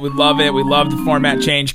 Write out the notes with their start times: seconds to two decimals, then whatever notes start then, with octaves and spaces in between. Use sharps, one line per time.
0.08 C#4
0.22 A5
0.36 G3
0.49 A#5
0.67 F3
0.80 D#4
0.99 C4
1.17 A#3
1.30 G4